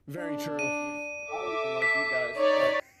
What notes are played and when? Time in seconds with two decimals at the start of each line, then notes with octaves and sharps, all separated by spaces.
0.18 D4
0.59 D#7
1.31 A4 E5 D6
1.82 B6
2.37 D#4 C#5 D5